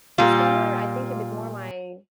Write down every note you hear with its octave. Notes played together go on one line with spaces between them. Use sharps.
A#2 G3 F4